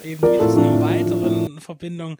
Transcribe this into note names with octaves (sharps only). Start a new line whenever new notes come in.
F3 A#4 D5
A2 F4 A4
A2 D4 F4
A2
F3
F3
A2